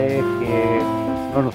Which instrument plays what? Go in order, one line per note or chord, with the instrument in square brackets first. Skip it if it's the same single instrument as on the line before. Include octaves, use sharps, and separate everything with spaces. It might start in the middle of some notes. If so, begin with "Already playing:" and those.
Already playing: [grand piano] A2
[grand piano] G3 [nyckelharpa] F4
[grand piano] A2 [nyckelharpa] E4
[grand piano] C4
C4